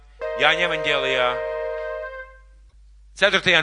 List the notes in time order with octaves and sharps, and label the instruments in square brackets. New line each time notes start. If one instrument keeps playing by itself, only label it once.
[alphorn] A#4 [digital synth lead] C5 [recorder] D#5